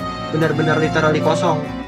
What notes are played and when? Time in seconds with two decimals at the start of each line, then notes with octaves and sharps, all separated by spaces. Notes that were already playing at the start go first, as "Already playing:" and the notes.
Already playing: A#2 F3 C4 D#5
0.53 F5
1.14 D5